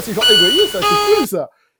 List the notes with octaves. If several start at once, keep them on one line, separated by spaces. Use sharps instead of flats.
F#6
G#4